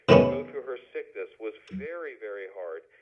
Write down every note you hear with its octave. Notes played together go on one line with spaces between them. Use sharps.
C3 D#3 A3 B3 C#4